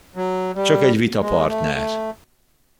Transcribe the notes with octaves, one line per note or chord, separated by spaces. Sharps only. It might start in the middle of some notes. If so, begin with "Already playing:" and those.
F#3
G3
G#3
A3
A3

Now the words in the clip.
csak egy vitapartner.